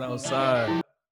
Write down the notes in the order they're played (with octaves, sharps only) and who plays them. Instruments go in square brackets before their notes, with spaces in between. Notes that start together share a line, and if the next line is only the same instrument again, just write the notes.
[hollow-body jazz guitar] C3
[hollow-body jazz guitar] A2 C3 [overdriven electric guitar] E3
[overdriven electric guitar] D3 A4 [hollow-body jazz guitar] D#4
[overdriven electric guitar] G#3 G4
[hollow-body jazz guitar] C2 F3 [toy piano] E4